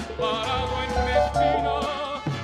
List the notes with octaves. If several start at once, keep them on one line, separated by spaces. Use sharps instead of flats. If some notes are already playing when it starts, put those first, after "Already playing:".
Already playing: C#2
A4
C#3 B4
A5
C#2
G#5
C#2 F#5
D5
C#3 F5
A4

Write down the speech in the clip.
parado en una esquina.